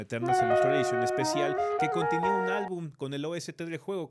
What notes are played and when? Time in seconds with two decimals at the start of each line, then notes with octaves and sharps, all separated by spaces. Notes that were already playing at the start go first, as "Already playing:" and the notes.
0.21 F4
0.28 F#4 F#5
0.39 F5
0.50 D#5
0.60 F5
1.20 D#4
1.33 F4
1.45 F#4
1.57 G#4 F5
1.79 A#4 F#5
1.92 G#4
2.01 A#4 G#5
2.22 A#4 A#5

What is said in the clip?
Eternal se mostró la edición especial que contenía un álbum con el OST del juego,